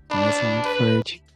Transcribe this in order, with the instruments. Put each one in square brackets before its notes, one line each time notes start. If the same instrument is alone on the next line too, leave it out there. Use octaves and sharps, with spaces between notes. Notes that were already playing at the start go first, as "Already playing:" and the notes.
[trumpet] D4 [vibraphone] B5
[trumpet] B4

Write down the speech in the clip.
Então vai ser muito forte.